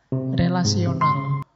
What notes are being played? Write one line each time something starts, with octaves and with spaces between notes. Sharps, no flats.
C3
G#2
C3
C6
C#3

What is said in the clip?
Relasional.